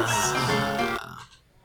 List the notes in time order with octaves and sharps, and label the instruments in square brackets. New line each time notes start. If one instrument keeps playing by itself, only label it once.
[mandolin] E5 G#5 A#5
[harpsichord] F#4 B4
[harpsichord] A#3 D#4 [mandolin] C4 D5
[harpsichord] C#3 G#3 [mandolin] A4 C#5 F5
[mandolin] A#3 G4 [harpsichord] F4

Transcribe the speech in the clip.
est?